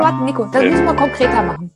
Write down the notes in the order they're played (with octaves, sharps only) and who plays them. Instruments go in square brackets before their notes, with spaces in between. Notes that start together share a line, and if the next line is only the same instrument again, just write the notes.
[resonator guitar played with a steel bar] C3
F#3 C4
[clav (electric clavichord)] D2 A4 C5 [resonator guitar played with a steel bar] C#4 G#4
[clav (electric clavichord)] D5
C#2 F4 A4